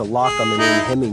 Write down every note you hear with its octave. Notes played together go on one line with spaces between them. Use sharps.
G#4
D#4 E4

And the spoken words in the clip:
a lock on the name Hemi